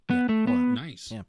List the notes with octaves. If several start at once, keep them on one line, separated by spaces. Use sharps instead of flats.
B3
A3
B3